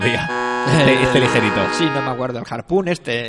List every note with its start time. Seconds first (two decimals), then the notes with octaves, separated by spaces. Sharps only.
0.01 D#4 G#5
0.29 B2
1.25 D#4 G#4 A#4